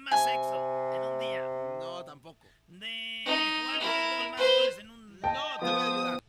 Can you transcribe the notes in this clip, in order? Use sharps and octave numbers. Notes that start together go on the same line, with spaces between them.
C3 G#5
D#4
E4 A#4
B4 C5
D#5 G5 A5
F3 B3 F4 C5 D#6